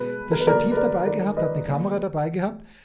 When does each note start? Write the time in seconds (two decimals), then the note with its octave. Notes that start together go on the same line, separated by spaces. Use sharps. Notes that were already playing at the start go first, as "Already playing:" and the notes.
Already playing: B2 G#3 B4
0.32 A#4
0.40 B4
0.47 D3 F#3 A#3 A#4 D5
0.71 B4
0.77 A#4 D5
1.07 D#3 G#3 A#4 D5
1.37 B4 D#5
1.67 D3 F#3 A#3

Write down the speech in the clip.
das Stativ dabei gehabt, hat eine Kamera dabei gehabt.